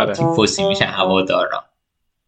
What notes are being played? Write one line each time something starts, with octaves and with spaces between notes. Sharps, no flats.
E3
G3
F#3